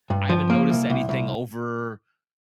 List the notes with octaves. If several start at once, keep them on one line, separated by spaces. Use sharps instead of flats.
G2
F3
A#3
C2
C2
C2